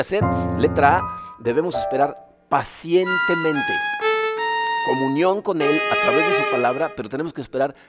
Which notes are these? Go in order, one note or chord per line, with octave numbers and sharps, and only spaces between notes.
D1 F2 C#4 F5 C6
B5 D#6
A#4
D5 E5 G5
B5 F6
G#5
A4
A#5
G#4 D#5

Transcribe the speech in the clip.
hacer? Letra A, debemos esperar pacientemente comunión con Él a través de su palabra, pero tenemos que esperar